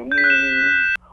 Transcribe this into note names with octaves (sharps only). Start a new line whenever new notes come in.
G6
B6
F#6
E7